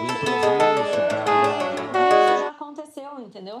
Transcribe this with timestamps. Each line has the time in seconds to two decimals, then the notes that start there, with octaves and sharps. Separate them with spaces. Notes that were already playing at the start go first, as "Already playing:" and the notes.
Already playing: E4
0.09 A4
0.26 B3
0.43 G#3
0.59 G#3 A4
0.77 D4
0.93 E3
1.10 A2
1.26 A3 G#4
1.44 D4
1.60 F#3
1.77 A2
1.94 D4 F#4
2.11 G#3
2.27 B3